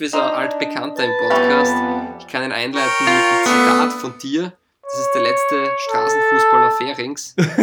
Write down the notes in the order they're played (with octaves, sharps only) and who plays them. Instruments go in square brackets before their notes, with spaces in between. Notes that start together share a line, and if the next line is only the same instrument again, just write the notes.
[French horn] D4 [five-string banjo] D#4 C5
[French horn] B4 [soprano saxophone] A5
[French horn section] F2 B3 [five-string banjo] E3 G3 C#4
[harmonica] A#4 C#5 G5
[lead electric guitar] F4
[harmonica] A3 D4 [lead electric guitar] B3
[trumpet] C#5
A4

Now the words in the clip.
ist ein altbekannter im Podcast. Ich kann ihn einleiten mit einem Zitat von dir. Das ist der letzte Straßenfußballer Ferings.